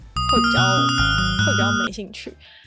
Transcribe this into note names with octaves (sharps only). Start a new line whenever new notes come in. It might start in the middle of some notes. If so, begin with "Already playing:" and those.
B1 D#6
D#6
A#3
F6
B2 F#6
C#4
D#6
G#1 F6
F#3 D#6
G#2 F#6
A#3